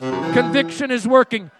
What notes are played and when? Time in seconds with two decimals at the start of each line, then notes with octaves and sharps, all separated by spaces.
0.01 C3
0.11 F#2
0.21 E3